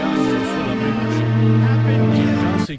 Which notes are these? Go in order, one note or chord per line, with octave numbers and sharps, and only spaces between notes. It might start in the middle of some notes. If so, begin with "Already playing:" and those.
Already playing: G3 C4 D#4 A4 D#5
A#2 A3 D#4
G2 F3 A3 D4